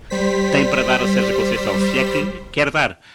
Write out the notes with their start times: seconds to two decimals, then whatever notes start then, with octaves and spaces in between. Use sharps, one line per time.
0.10 G3 C5 B6